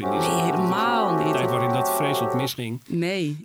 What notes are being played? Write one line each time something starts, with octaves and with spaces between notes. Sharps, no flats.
F#3 A3 C4 C#4 F#4 G4